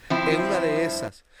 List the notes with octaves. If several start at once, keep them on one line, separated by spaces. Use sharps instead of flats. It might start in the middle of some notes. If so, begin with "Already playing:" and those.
F3 C4 E4
F3
F3
G2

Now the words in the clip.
en una de esas.